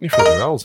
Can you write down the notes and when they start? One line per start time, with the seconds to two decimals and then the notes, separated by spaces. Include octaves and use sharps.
0.13 D#5
0.19 A#4
0.26 D#5